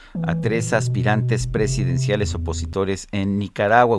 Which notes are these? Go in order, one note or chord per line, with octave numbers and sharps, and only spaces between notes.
E3
A#2
B2
E1
C3
E2